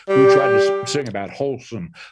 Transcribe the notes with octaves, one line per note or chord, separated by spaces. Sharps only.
G3
G4